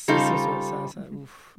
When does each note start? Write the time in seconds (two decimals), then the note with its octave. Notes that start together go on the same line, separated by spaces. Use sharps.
0.08 C#3 G3 D#4 F4 A4 C5